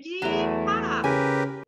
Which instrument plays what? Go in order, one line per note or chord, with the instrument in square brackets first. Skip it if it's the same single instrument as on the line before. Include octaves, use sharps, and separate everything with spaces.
[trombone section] E2 A3 [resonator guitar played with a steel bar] F#3 E4
[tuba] C#3 [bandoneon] G4 A#4 B4 [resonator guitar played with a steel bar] G#5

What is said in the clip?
de parar.